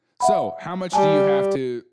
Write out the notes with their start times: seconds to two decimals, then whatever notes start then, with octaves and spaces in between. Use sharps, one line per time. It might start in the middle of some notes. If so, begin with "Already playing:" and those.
0.20 E5 F#5 B5
0.93 G3 G#5 A5